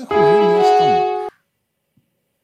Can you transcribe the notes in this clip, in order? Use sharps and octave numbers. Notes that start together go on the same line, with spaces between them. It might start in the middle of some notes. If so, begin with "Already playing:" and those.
E4 G#4
F#4